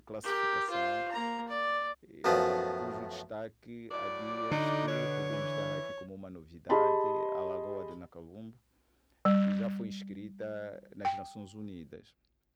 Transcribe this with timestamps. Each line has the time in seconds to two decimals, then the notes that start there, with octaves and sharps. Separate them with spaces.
0.24 G4 A#4
0.70 F4 C5
1.11 A#3 A#5
1.48 D5
2.24 F#2 A2 F3 B3
3.91 A2 F#3 D5
4.51 D3 D#4
4.88 B2 C#5
5.30 E3
6.69 G4 G#4 D#5 A5 B5 C6
9.25 G3
11.05 G5